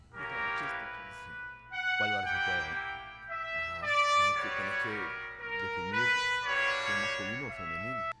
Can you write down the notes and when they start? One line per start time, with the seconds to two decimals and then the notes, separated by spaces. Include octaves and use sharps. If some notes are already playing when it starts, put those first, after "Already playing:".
0.14 A#3 C#4 E4 G4 A#4
0.67 B4
1.73 F#5
2.25 A#3 E4 G4 G5
2.77 G5
3.30 E5
3.83 D5
4.36 G3 B3 F#4 C#5
4.87 A#4
5.41 A#4
5.93 B4
6.45 G3 A#3 D4 F#4 C#5
7.50 E5